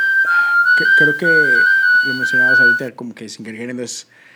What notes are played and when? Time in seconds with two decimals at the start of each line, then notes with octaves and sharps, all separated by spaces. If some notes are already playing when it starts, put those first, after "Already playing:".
Already playing: G6
0.26 F6
0.65 F#6
0.85 G6
1.24 F#6
1.44 G6
1.55 F#6
1.66 G6
1.83 F#6
2.22 G6
2.48 F#6